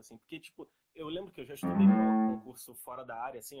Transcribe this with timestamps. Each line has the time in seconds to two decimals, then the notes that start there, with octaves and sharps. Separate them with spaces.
1.63 F2
1.75 G2
1.87 A2